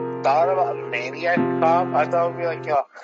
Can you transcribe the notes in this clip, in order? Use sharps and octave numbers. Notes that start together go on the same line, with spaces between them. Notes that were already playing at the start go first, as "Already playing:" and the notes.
Already playing: C3 F3 G#4 A#4
G#4
C3 F3